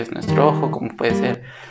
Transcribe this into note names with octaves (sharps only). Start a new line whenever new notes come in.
A3
D#3 G3
G3 A#3